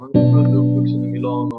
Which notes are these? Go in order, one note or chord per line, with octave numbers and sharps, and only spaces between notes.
B2 F#3 B3 D4